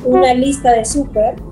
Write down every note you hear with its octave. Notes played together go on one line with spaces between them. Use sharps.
F#4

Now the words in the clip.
Una lista de súper,